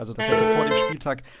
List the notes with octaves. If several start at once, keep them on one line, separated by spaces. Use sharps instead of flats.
A3
A4
C5